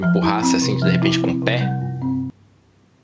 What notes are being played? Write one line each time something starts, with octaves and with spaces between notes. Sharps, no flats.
F3
E4
C4
C3
F3
E4
C4
C3
G3
G2
C4